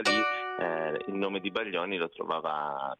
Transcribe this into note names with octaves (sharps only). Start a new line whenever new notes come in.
F#4 D5